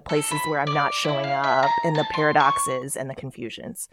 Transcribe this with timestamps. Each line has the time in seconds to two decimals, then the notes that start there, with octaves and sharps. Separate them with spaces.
0.09 A4
0.31 B5
0.67 D5
1.04 E4
1.24 F5
1.44 E5
1.63 A#5
1.95 A5
2.14 C6
2.40 C#6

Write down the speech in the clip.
places where I'm not showing up and the paradoxes and the confusions.